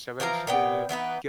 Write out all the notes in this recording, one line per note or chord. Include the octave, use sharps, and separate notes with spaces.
E3 F3 F5 A#5
A#2 B3 G5
E3 B3 D#4 B4